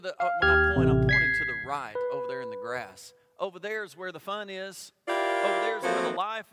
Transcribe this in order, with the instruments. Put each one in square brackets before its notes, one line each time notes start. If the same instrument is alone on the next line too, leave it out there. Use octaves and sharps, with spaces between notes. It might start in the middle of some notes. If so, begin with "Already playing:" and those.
[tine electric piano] F5
D#2 G4 F6 G#6
A1 C3
G#6 B6 C7
B4
[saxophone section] E4 F4 G4 A#4 D5 E5
F3 F#3 A3 A#3 C4